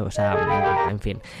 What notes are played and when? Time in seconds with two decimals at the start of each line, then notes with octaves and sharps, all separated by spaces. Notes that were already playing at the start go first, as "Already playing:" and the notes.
0.15 D#5
0.32 G#4 A4
0.48 F5 G5 B5
0.62 G4 A#4
0.74 A#5